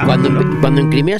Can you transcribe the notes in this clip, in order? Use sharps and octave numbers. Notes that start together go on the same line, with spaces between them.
D3 F#3
D3 F#3
D#3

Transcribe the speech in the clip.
Y Cuando, en- cuando en Crimea